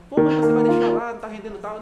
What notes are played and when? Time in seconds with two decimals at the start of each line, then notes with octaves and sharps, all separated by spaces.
0.17 D#3
0.43 A#3
0.69 F4